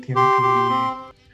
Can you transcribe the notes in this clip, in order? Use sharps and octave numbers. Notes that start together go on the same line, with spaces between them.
G4 C6
G4
C4